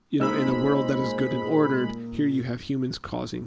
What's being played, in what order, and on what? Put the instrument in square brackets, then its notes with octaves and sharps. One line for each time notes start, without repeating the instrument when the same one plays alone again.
[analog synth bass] A#2 [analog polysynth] G#3 B5 [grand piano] D#4 E6 [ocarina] C5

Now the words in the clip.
You know in a world that is good and ordered, here you have humans causing